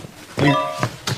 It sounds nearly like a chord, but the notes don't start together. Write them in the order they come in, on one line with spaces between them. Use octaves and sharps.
C#5 F5 B5 D#5 D6